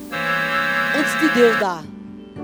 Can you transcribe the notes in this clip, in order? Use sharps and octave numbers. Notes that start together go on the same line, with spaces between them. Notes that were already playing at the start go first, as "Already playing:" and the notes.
E3 A#3 C5 C#5 E6